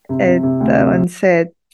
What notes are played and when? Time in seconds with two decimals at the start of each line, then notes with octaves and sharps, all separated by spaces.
0.09 C3
0.26 C3
0.43 C3
0.60 D2
0.78 C3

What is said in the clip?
et on see, et